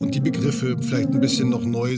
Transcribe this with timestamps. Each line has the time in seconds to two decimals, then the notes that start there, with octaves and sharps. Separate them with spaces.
0.01 A#2 F3 G#3 C#4
0.12 C4
0.23 A#3
0.34 A#2 F3 G#3 A#3
0.70 C3 D#3 G#3
0.94 C#4
1.03 C3 D#3 G#3 C4
1.15 C#4
1.26 A#3
1.38 A#2 G3 A#3
1.72 A#2 G3